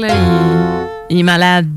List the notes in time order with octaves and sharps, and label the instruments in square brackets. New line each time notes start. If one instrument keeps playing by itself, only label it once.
[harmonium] F2 F#4 F#5 [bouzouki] F4 G#5 [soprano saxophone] A4 [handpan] F5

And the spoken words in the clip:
là, il, il est malade.